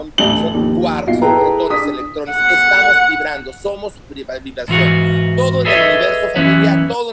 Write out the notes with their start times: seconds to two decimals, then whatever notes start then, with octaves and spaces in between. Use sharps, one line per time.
0.18 A1 D2 A4 F#7
0.54 D#2 F3
1.07 B1 F4 C7
1.22 E4 G#4 A4 B4 G5 A#5
1.70 D4 D#6 B6
2.32 F#5
4.68 G#2 E3 F4 F#4
5.65 G#4 A4 B4 C#5 D#5 E5
6.36 F#2 E3 B3 C#4 E4